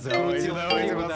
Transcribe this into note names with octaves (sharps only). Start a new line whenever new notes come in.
F4 D5 F5
A2 A#4 G5 F7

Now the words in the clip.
Закрутил Давайте, давайте интригу, да.